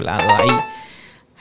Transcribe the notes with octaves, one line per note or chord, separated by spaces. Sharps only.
A5
A#5
C#5
A4
A5